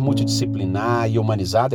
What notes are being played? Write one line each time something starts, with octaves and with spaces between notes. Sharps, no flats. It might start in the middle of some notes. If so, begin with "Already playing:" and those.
A2 C#4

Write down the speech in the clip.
multidisciplinar e humanizado